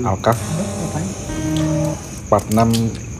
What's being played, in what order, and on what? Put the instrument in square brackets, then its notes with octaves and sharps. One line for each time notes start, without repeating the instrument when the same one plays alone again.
[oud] G2 G#3
[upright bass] B2 D#3 [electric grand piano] D#4
[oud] D2 D4 D#5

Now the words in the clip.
Al-Kaf part 6